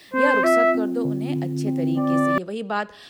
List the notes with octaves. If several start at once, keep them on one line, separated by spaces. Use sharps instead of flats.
C4 C5
F4 E5
C4
D3
D3
C4
C4 D5